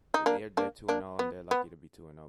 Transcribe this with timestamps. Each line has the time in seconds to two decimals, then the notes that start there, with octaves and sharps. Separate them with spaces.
0.14 D#4
0.26 A#3 D4
0.57 A#3 D4
0.88 A#3 D4
1.19 B3
1.51 B3